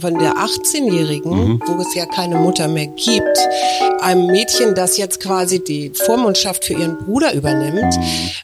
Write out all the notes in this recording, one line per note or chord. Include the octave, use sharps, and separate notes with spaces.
D#4 F#4 A4 C5 A5
D#4 F#4 A4 C5
D#4 F#4 A4 C5 A5
A#5
A5
D#4 F#4 A#4 F#5
D#4 F#4 A#4 D#5
D#5
D5
F#5
D#5
F#5
F#4 A4 C5 G5
F#5
D#5
F#4 A4 C5 D#5
F#4 C5
F#4 C5 D5
D#4 G4 C5
D#4 G4 C5 D#5
D#5
F#5